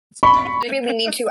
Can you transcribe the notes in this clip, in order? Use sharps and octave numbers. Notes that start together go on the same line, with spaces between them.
B5 C#6